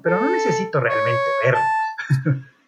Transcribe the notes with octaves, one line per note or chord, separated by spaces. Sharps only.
A4
C#5
A5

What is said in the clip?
Pero no necesito realmente verlos.